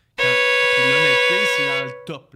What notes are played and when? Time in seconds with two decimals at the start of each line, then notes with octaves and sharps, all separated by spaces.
0.18 B4 C#5